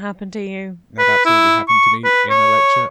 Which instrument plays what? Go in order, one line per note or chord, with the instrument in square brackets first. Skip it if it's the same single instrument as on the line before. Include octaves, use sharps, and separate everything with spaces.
[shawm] B4
E4
C#6
B4
C#5